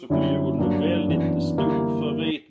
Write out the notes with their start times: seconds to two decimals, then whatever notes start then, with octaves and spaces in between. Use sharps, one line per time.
0.10 F#2 D3 G3 C#4 E4
0.58 G2 F#3 A#3 D4
1.07 F#2 E3 B3 D4
1.57 D3 G3 A#3 E4 G4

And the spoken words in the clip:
Då kommer Djurgården bli väldigt stor favorit.